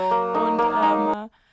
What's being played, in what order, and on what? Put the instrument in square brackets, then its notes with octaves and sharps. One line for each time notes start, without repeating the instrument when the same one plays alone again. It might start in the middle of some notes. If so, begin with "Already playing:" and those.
Already playing: [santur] F#3 A#5
A#3
D#4
A#3
D#4